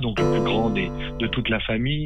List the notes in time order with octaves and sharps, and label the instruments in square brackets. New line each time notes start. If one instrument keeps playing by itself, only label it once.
[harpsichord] D3 [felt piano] B3 F4